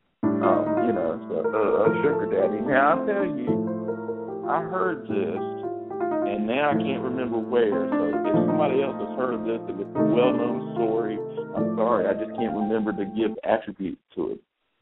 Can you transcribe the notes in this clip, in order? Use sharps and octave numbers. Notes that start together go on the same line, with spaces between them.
A2 G3 D4
F4
D#4
D#4
F4
A#4
A2 F3 A3 A#4
A4
G4
D4
C4
D4
A2 F3 A3 A4
C5
A#4
A#4
G4
F4
G4
A4
A2 G3 G4
G4
F4
G4
F4
D#4
F4
A2 F3 A3
C4
D4
F4
D#4
A#2 F3 A3 D4
D#4
C3 D#3 A3 D#4
D4
G4
F4
F4
A4
A#4
A2 F3 A3 D5
D#5
G5
F5
G5
A3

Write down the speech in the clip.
Um, you know, a, a sugar daddy. Now I tell you, I heard this, and now I can't remember where. So if somebody else has heard of this, if it's a well-known story, I'm sorry, I just can't remember to give attributes to